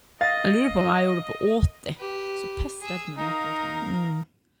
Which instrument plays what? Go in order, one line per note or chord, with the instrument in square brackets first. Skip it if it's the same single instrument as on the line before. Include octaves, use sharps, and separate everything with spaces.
[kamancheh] D#5 [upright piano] F5 [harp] A6 A#6
[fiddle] G4 B4
G#4 E6
[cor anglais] D#4 [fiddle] A#4 F5